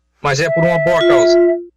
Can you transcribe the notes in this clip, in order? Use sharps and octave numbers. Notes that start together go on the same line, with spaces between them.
E5
F4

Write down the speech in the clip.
mas é por uma boa causa.